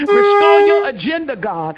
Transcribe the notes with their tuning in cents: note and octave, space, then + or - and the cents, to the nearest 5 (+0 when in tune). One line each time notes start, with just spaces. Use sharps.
G#4 -35